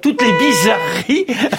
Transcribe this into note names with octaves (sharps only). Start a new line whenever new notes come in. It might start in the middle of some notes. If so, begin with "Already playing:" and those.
B4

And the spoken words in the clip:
toutes les bizarreries